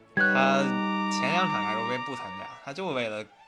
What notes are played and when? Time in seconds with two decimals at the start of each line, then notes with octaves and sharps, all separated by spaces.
0.17 G3 D#4 B4 C#5 F#5 F#6 G#6
0.57 A#5 D6